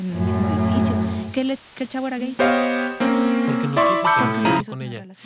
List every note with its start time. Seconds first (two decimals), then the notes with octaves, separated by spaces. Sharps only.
0.12 F#2 A2
2.39 B3 G4 C5 C#5 D#5 F5
3.00 A#3 C4 C#4
3.76 E4 D5 E5 C6 C#6
4.05 A5 B5 D6 E6 G6 C#7
4.19 A2
4.45 C#3 F3 E4 A#5 D#7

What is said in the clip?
en el mismo edificio, que, que el chavo era gay? porque no quiso tener sexo con ella.